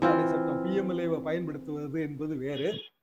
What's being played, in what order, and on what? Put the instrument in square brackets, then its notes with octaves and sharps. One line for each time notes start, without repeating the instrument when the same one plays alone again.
[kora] E3 C4 F4